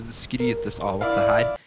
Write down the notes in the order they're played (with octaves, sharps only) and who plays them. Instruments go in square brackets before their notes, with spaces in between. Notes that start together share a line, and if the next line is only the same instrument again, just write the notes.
[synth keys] A#4
[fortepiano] E4 F5 [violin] D5